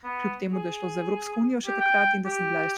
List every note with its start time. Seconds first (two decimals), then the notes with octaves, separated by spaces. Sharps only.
0.04 B3
0.53 G#4
1.66 G4
1.80 G5
2.26 G4